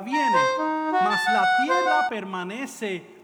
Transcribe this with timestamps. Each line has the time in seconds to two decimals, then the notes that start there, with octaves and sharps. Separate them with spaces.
0.13 A#5
0.34 C5
0.58 D#4
0.92 F#4
1.10 A5
1.26 F#5
1.42 F#5
1.69 C5
1.86 F#5